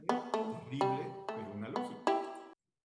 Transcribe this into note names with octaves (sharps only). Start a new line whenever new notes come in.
B3
A3
G3
A3
B3
E4 G4